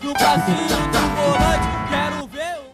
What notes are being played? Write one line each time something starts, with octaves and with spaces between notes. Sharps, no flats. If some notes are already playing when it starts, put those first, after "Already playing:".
G5
G2 F#5
G2
E3
D3
G2
G2
A2 F#5
A2
A2
F#2